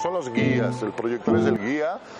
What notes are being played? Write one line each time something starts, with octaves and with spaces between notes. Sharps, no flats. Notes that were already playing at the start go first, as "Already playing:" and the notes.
Already playing: A5
B2 A3
A2 F3 A3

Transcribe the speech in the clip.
Son los guías. El proyector es el guía,